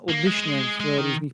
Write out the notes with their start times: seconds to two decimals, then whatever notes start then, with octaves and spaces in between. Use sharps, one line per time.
0.10 A#3
0.27 G#3
0.80 G#3
0.98 D#3